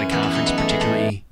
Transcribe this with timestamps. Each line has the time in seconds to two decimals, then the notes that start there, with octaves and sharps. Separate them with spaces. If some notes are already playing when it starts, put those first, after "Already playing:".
Already playing: F#2 E3 C#4
0.11 E2 B3
0.23 E4
0.34 F#3 D#4
0.46 B3
0.57 E3 A3
0.69 G#3
0.80 G#2 A3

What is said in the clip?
the conference, particularly